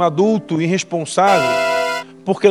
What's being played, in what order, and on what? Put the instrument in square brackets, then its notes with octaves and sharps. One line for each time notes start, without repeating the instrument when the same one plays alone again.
[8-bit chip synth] B4 F5 [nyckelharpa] E5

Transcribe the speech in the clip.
adulto irresponsável, porque